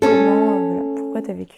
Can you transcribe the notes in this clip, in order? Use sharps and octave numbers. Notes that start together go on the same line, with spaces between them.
A3 C#4 A4